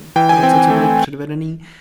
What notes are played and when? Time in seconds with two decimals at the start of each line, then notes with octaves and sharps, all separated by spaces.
0.16 E3 G5
0.29 G#5
0.43 C4 G5
0.70 A3